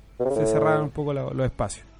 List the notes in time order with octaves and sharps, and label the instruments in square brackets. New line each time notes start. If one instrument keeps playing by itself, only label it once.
[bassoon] B2
C3
C#3
A2